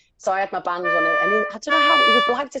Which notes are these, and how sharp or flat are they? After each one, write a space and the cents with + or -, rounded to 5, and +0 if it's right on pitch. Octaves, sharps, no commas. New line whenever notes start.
D5 +20
D5 -20